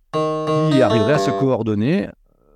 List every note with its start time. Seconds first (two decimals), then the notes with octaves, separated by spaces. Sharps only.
0.14 D#3
0.47 D#3
0.72 D#4
0.90 A3
1.15 G2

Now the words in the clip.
qui arriveraient à se coordonner, euh,